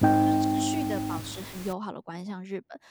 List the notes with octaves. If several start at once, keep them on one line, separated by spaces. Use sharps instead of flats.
G#2 C4 D#4 G5